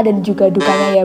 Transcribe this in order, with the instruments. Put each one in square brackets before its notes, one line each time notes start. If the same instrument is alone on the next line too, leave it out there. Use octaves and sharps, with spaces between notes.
[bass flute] C#4
[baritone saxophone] D3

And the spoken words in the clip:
dan juga dukanya ya